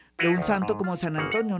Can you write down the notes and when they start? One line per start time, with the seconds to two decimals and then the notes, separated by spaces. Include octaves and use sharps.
0.19 E4 F#4 B4 D#5 F5
0.38 D2 D#3
0.62 G#2
0.84 F4
1.18 G1 C#3 A#3 F#5
1.32 D#5 F#5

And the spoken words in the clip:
de un santo como San Antonio.